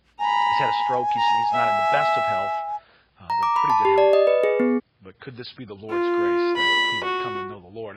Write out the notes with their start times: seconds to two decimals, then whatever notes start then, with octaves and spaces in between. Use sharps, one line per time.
0.19 G#5 A#5 B5
1.17 A#5
1.53 E5
3.30 A#5
3.43 D6
3.56 B5
3.70 A5
3.85 G4
3.98 D5
4.13 D#5
4.27 B4
4.44 G#4
4.60 B3
5.89 F4
6.56 B5
7.04 F#4